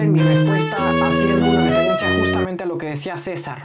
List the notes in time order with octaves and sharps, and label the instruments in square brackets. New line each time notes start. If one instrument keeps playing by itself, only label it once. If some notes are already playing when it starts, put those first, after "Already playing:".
Already playing: [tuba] D#3
[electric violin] C5
A4
[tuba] E2 [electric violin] C#5
[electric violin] F#5
E5
[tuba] F#2 [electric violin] D#5